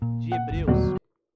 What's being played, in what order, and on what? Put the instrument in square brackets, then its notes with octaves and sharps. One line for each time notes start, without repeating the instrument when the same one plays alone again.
[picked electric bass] A#2
[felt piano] F#5
[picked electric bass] G1 D2
[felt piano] G1 F#3 [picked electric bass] D#2 A#2 A3